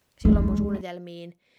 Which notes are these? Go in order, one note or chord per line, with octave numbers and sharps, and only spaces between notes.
G#3